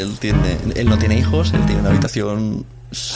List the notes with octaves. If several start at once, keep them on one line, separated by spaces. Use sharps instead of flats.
G#1 C#2 D3 D#3
D1
F2 G#2 A3
G#1 D#3 E3 G#3
G2 D#3 G3 C#4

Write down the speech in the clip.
Él tiene, él no tiene hijos, él tiene una habitación